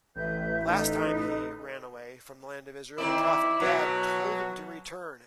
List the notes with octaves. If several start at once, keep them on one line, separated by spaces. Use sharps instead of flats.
A1 B4 E5 G6
D#4 A4 B4
D#3 C4 E4 D5
B2 F#3 E5